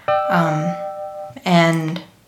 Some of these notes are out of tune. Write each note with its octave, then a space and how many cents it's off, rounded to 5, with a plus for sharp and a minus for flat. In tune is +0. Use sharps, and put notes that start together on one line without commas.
D5 +35 G5 -20 E6 +5